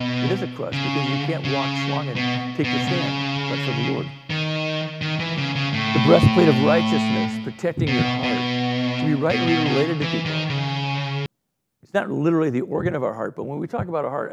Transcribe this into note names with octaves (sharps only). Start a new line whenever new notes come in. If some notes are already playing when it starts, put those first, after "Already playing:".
Already playing: B2
C#3
C#3
B2
B2
C#3
D#3
D#3
E3
C#3
C#3
A2
B2
B2
B2
B2
C#3
E3
D#3
C#3